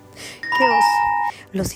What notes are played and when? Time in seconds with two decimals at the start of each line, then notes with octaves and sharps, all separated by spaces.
0.43 A#6
0.52 B5
0.62 A#5
0.71 G#5
0.81 A#5